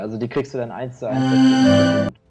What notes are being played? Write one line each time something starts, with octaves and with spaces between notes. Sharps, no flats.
C3 C4 F#6 G6
G#2 E3 D5